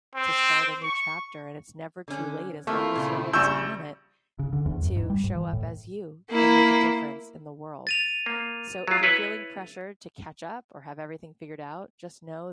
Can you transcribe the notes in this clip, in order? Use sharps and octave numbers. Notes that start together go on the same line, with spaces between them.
C4
C#6
D3 C#4
A3 A#3 C4 E4 F4
A#2 C#3
A#1 C#3 G3 C#6 E6 G6 E7
C#3
D3
E2
F#2
G#2
G3
G#2
E3
A2
A#3 E4
A6 D#7 F7
A#3
F#3 F4
E4 B4 C#5